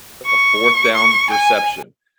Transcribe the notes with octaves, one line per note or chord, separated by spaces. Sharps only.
C#6
C#6
G#5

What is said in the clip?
the fourth down reception,